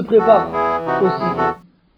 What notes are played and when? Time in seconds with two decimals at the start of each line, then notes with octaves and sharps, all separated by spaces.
0.18 E2 F#4 A4
0.52 E3 E4 G#4
0.86 C3 D#4 F#4
1.03 F#4 A4
1.20 E2 E4 G#4
1.37 F#4 A4